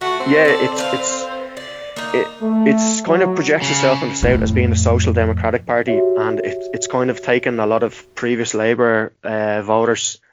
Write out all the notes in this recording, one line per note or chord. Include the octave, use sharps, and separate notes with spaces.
A3 F#4
C4
A4 D5
B4 C5 F5
D5
A#3 D#4
A3
F#3
C#3
F2 A2
F#4 G4 C#5 E5